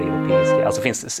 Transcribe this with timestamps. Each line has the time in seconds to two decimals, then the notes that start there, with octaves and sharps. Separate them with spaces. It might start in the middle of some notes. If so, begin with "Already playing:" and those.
Already playing: D#3 C4
0.30 C5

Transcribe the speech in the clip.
europeiska? Alltså finns,